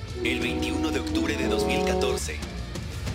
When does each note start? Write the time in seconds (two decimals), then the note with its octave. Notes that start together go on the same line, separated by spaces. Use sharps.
0.15 B3 F#4
0.23 E4
0.31 F#4
0.47 D#4
1.03 D#4
1.12 A3 E4
1.44 F#3 G#4